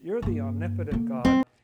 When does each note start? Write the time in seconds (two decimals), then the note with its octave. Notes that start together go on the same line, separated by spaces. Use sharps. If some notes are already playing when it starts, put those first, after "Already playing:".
0.22 G2 A#3
0.91 D3 A#3
1.25 F#3 C4